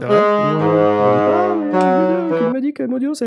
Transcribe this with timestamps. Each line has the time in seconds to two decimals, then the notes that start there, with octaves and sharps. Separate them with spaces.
0.08 G#3
0.59 G#2
1.72 F#3
2.29 E3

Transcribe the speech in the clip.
Vrai Ouais, il m'a dit Ah, mais euh, il m'a dit que M Audio ça